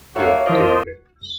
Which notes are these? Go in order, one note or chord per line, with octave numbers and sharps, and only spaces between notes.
D#2 A#3 F#4 A4 C#5 E5
E3 D4 F4 A#4 C5 D#5 F#6